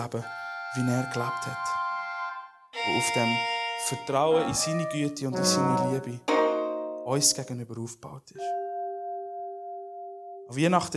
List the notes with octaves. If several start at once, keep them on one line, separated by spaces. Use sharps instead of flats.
F5 G5 A5
C6
A#4 F5
A#3 C4 C#4
D5 D#5
G#2 B2 F#3
A#3 D#4 F#4 C5
G4 F5